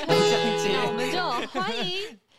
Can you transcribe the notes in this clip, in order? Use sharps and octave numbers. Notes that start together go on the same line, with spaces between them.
E3 G#4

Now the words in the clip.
你这样接，那我们就欢迎